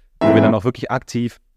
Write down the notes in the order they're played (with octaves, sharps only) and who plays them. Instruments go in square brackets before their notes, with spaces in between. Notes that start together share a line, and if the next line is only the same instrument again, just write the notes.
[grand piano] G#2 E3 G#3 C4 E4 E5